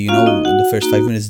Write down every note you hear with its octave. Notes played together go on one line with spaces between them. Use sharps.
A#3 C#4 F4 F#4 F5
D#4 D#5
F#4 F#5
A#3 D#4 F#4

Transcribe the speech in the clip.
You know, in the first five minutes,